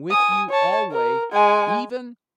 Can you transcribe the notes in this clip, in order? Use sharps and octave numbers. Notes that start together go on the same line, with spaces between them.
G#5 D#6
C#5 A5
A#4
G#3 G#5